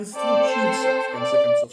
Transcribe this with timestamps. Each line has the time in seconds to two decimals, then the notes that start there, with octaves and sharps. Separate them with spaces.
0.15 C4 A4 D5
0.49 C5
0.82 C5
1.16 D5